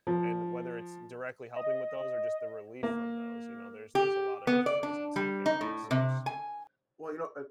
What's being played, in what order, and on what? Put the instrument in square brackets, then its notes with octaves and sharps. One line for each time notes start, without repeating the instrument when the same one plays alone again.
[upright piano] F3
[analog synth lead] D#5
[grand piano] A#3
[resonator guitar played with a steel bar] G4
B3
D5
D4
G3
D#4
A2
C3
G#5